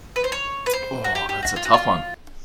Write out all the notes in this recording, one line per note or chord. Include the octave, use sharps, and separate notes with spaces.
B4
C5
C#5
B4
C5
F#4
G4
G4
F#4
F4
F#4
F4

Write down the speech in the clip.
Oh, that's a tough one.